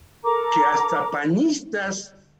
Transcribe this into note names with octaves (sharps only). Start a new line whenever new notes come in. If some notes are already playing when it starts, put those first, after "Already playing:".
A4 A#4 A#5 D6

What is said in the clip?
que hasta panistas